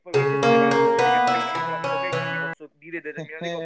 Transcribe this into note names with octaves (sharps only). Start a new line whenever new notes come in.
C#3
A#3
A#3
B3
E4
E3
C#4
E3